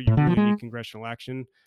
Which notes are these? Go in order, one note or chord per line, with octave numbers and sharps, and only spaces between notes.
A2
D3
F3
G#3